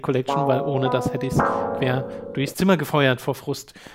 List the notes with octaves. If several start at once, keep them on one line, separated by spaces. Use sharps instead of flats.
C#3 A#3
B3
F#2 A2 E3 A#3 C4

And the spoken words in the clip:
Collection, weil ohne das hätte ich es quer durchs Zimmer gefeuert vor Frust.